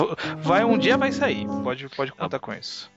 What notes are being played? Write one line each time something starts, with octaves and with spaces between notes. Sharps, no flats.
D#3 D#4
C#4
G#3
C4
F#2 C#4
G#3
C#4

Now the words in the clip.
vai um dia vai sair. Pode, pode contar ah, com isso.